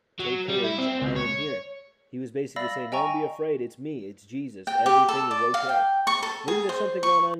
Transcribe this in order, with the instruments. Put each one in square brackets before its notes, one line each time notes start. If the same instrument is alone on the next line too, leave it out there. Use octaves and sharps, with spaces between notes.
[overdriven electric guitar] F#3
G3
E4
C4
C#2
C#5
[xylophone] D5 E5 F5 B5 E6 A#6
D#5 G5 G#5 A#5 C#6
[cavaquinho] G5
G4
A4
D5
F5
G5
C#6
A4
G#4
C5
C#6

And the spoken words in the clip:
take courage, I am here." He was basically saying, "Don't be afraid, it's me, it's Jesus. Everything is okay." Maybe there's something going on